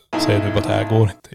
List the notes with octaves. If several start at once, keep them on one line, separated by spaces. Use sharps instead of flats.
B1 G#2 D#4 E4